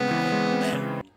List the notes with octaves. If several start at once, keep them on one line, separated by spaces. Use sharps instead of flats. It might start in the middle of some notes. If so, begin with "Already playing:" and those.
Already playing: C#3 G#3 B3 C4
E3
G#3
C4
C#3